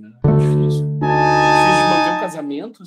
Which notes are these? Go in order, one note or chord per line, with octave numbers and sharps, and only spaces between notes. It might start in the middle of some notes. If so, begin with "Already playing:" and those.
D2 D3 A3
D2 D#4 G#5 A5